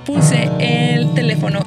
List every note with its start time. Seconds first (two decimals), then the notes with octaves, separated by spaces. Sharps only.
0.14 B2 D3 D#3 F3 G#3